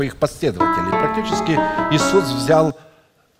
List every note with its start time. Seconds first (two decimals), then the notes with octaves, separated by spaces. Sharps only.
0.60 E4
0.92 A3
1.32 G#4
1.57 D#4
1.78 E4
2.00 C#4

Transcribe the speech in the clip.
и их последователей. Практически Иисус взял